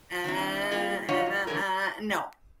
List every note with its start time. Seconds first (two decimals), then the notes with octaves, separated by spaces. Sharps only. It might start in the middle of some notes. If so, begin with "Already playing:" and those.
0.24 D#3 C4 D4 E4
0.71 G3 A#3 C4 F4 G#4
1.08 F3 D#4 F4 C#5 D#5 F#5
1.26 A2
1.47 D3 E3 F#3 G#3 A#4